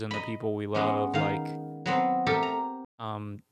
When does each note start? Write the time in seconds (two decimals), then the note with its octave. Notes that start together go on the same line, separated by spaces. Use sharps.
0.11 D#5 B5
0.75 G#3 B3 C#4
1.14 D#3 F5
1.86 F#3 B3 C4
2.26 A3 G4 A4 A#4
2.43 A#5